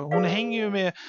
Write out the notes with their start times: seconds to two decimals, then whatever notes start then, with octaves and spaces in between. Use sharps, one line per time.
0.11 E4 G#4 B4 D5 F5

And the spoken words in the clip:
Hon hänger ju med